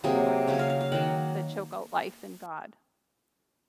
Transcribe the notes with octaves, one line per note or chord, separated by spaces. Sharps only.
C3 F#3 A#3 G#4
C#3 F#3 A#3 C#5
F5
F5
F5
D#3 F#3 A#3 F#5